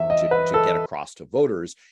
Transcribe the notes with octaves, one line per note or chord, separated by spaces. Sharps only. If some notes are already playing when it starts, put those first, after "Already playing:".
Already playing: E2 E5
D#5
B4
A4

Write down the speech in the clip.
to, to get across to voters.